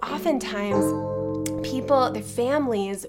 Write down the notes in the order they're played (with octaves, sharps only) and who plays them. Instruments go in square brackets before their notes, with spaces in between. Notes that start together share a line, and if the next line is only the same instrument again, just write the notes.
[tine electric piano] G3 A3 F#4
[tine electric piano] G#2 D3 G3 [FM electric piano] D#4 A4 C5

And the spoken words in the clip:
oftentimes, people, their families